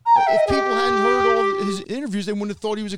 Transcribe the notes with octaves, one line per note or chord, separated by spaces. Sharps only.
A#5
G5
E5
D#5
G#4
G4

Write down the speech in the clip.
If people hadn't heard all the, his interviews, they wouldn't have thought he was a